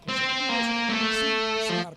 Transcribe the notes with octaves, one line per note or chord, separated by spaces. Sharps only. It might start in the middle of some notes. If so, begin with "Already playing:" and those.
C4
A#3
A3
F3